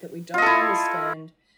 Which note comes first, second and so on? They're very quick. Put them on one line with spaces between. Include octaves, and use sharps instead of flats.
F4 D#5 A4 E4